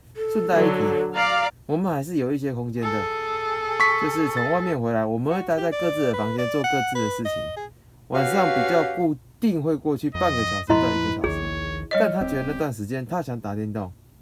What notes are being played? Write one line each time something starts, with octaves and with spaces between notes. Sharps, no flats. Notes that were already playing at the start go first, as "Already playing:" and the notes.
A4
D3 F#3
D5 F5 A#5
G#4 A4
C#6 B6
A6
F#4
G4
D5
B4
D5
F#5
B4
D#5
G#4
C#4 F#4 G4 B4 F5
F2 D#5
F2 A#2 F3 E4 B4 D#5 C6
A#1 D#2 D#3 G#4 C#5
G3 C#5 D#5
D1 C4 G4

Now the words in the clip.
顺带一提，我们还是有一些空间的，就是从外面回来，我们会待在各自的房间做各自的事情。晚上比较固定会过去半个小时到一个小时，但他觉得那段时间他想打电动，